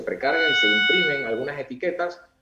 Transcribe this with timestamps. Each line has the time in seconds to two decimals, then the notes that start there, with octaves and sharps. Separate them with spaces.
0.24 F#5